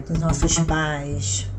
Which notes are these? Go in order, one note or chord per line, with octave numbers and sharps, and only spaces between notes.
E3
C#3
E3
D#3
E3
D#3